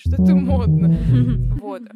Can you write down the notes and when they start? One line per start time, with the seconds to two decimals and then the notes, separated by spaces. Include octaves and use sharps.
0.06 E2
0.19 F#3
0.50 E2
0.67 D#3
0.81 E3
0.96 G#1
1.08 B2
1.29 F#1